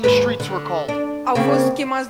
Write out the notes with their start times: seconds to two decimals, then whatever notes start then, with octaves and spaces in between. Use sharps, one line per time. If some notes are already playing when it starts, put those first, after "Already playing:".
0.04 D#2 G#2 B4
0.40 D3
0.88 D4
1.35 C#3 A#3 C4